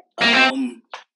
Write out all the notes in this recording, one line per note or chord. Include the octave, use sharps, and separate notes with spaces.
A#3
C4